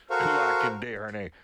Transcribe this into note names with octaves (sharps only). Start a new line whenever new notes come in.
F#4 A4 A#4 C5 F5 C#6